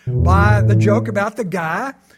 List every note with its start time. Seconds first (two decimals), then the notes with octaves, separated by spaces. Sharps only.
0.07 B2
0.19 E2
0.31 F2
0.42 A2